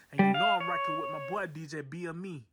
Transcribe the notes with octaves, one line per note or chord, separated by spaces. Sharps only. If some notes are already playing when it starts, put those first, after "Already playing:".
G3
F5
C#5